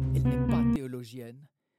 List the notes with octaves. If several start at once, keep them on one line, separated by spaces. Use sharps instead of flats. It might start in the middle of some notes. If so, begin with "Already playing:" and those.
Already playing: C#2 C3
B3
A#3